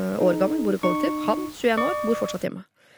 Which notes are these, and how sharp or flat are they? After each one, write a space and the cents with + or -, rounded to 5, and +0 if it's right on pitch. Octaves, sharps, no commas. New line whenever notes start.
D#4 +0 A4 -40
D#4 -40 C#6 +0
D5 +35 C#6 +25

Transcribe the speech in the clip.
år gammel, bor i kollektiv. Han, 21 år, bor fortsatt hjemme.